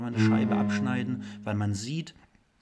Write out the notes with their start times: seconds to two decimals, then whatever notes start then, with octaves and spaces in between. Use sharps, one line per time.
0.14 A2
0.47 G#2